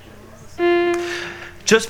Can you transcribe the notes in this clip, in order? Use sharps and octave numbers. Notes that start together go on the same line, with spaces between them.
F4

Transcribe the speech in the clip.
Just